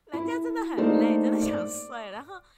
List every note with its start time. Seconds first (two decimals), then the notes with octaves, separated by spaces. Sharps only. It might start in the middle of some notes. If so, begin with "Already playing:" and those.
0.13 E4
0.77 A3 A#3 D4 D#4 C5
1.42 D5